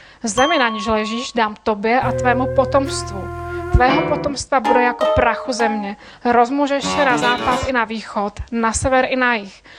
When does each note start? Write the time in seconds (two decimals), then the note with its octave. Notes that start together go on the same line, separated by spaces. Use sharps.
0.38 C#6
2.02 E1 B2 C5
2.84 F4
3.87 D2 E3 D5
4.64 D4 G#4 A#4
5.01 A4 D#5
5.60 C#4
6.83 F#2
7.09 D3
7.21 G#3
7.38 A2
7.51 C4